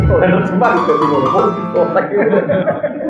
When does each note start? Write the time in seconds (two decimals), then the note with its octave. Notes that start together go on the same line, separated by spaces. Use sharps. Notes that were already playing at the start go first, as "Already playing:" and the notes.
Already playing: D#3 C#4 E6 F#6
0.09 C4
0.27 A#3
0.46 D4
0.64 F3 C6 D6
0.77 B5 C#6
0.83 D4
0.89 C6 D6
1.02 A2 B5 C#6
1.13 A#5 C6
1.20 E3
1.26 C6 D6
1.38 A3 D6 E6
1.57 F3
1.76 A3